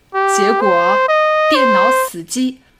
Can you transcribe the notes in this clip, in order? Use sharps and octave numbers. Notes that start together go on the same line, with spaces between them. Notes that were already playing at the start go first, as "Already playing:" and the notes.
G4
C5
D#5
C5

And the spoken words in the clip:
结果电脑死机，